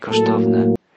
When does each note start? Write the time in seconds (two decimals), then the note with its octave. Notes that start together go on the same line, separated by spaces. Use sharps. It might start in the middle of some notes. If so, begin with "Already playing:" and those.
0.11 A2 F#3 A#3 A4